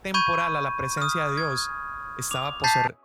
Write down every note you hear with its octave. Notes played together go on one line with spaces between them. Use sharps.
B5 C#6 G6 G#6 D#7
D#6 F6
G#6
D6 F7
A5 G6 A6 B6 C7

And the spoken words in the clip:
temporal a la presencia de Dios, estaba por ser,